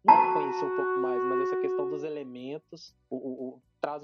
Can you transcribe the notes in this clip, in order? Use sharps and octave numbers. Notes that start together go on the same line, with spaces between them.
F#4 A5 A#5